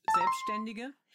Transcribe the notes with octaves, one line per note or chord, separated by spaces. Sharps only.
A5
E6
A#5
C6